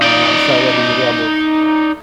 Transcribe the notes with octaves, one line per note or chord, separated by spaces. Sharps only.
D#4 D5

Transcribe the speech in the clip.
šāvienam ir jābūt